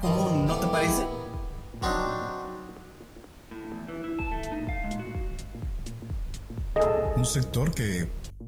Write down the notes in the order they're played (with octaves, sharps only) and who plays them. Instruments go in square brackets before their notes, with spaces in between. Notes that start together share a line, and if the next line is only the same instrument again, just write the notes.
[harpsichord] G2 D#3 F3 G3 D#5 C6
E2 G3 A3 B3 G4 F5
G#3 E4 G4 G#4 A#4
B3
F#3 C4 D4 D#4
[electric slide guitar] A2
E2
E3
E4
A5
A3
D#4
F5
G#3
F#4
[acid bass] C2 [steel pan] G#4 A4 [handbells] D#5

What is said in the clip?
común, ¿no te parece? un sector que